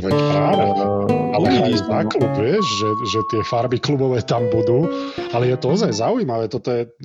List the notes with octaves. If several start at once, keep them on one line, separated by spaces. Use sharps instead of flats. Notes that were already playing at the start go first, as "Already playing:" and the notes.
D3
G5
B3
F#4
E4
C#3
C#6
C3
B4
C#4
F4
D#3
F3
A5